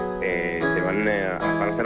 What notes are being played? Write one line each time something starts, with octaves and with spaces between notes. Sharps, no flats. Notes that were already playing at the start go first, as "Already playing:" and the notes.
Already playing: F#3 B3 G#4 B4
E3 C#4 G#4 C#5
E3 G#3 E4 C#5